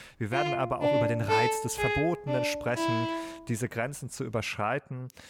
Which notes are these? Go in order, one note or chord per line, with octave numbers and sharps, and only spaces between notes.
F4
D4
A4
G#4
D4
E4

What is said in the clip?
Wir werden aber auch über den Reiz des Verbotenen sprechen, diese Grenzen zu überschreiten